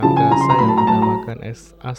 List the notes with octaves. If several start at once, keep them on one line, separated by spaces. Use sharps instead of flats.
C#3 F3 A5
G#5
F3 A#5
C#3 C6
A#5
A2 F#3 B5
A5
A#5
A2 F#3 A5
A#5